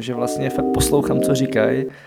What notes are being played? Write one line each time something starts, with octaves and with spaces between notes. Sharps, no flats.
D4 F#4 A4 D#5 F#5
C4 D#4 G4 A#4 F#5
F#3 A#3 D#4 G4 A#4
C4 G4 C5 D#5
C4 G4 A#4